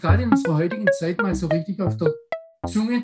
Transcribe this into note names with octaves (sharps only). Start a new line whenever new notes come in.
F#2
C#4
B4
C5
C#5
A#4
C2
D#5
A2
A#4
E5
F2